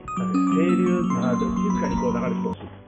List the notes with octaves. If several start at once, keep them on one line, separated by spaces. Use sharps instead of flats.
D#6
F#3 D6
C#4 D#6
D6
F#3 D#6
A#3 E6
F#3 C#6
F#3
C6
A#3
C6
A#3
F#3 C6
A#3 B5
A#5
A#3
B5
F#3
F#3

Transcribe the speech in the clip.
確かに。清流、まあ、静かにこう流れててほしい。